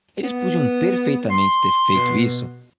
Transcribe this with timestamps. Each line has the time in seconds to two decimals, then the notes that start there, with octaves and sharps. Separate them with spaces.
0.23 B3
1.31 C6
1.93 B2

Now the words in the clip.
Eles podiam perfeitamente ter feito isso